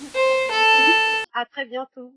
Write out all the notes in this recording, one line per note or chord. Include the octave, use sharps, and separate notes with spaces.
C5
A4